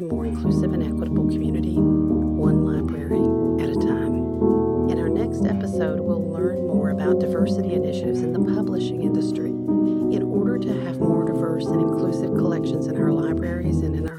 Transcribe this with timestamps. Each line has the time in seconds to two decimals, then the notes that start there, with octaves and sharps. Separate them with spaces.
0.11 D#2
0.44 D#3 G3 D#4
0.78 D#2
1.11 D#3 G3 D#4
1.44 D#2
1.76 D#3 G3 D#4
2.10 D#2
2.42 D#3 G3 D#4
2.75 E2
3.09 B2 A3 E4
3.41 E2
3.74 B2 A3 E4
4.07 E2
4.41 B2 A3 E4
4.74 E2
5.06 B2 A3 E4
5.40 G2
5.73 F#3 C4
6.06 G2
6.38 F#3 C4
6.72 G2
7.04 F#3 C4
7.38 G2
7.70 F#3 C4
8.03 B2
8.37 G3 D#4
8.69 B2
9.02 G3 D#4
9.35 B2
9.68 G3 D#4
10.01 B2
10.34 G3 D#4
10.67 C3
11.00 D#3 A3 E4 G4
11.33 C3
11.66 D#3 A3 E4 G4
11.99 C3
12.32 D#3 A3 E4 G4
12.64 C3
12.97 D#3 A3 E4 G4
13.30 E1
13.64 E2 D#3